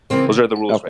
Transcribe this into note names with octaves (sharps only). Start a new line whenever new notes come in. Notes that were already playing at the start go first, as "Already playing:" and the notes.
C#3 E3 A#3 C4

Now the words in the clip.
Those are the rules Okay.